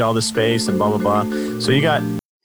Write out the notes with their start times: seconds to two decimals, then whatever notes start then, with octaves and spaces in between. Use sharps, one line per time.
0.19 A3
0.35 D4 F#4 A4 C5
0.51 A3
0.67 D4 F#4 A4 C5
0.84 A3
1.00 D4 F#4 A4 C5
1.15 A3
1.32 D4 F#4 A4 C5
1.48 A#2
1.64 F3 A3 D4 G4
1.80 A#2
1.96 F3 A3 D4 G4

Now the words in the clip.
all this space and blah blah blah so you got